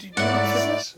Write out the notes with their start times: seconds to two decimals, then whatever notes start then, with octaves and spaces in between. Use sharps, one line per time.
0.17 G#2 A3 E4 C#5 D5 F#5